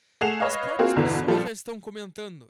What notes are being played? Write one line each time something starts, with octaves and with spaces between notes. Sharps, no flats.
A3 G#4 F#5 C7 E7 F7
B4 C#5 D#5 F5
A#3 C4 F4 F#4 G#4
G1 E2 B2 D3 E3
A#2 F3 G3 A4